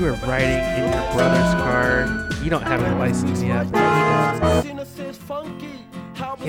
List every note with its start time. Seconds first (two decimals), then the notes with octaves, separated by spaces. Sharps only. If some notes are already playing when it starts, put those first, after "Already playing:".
0.42 F4 E5
0.92 A3
1.18 F3 G#3 C#4 E4 F#6
1.69 A3
2.66 E4
2.78 F#2 B2
3.74 D#3 A3 F4 G#4
4.42 E2 E3 A3 B3 D#5